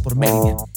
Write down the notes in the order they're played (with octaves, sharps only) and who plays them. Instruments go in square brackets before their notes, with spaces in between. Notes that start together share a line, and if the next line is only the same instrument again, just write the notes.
[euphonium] A2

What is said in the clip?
por Meridian.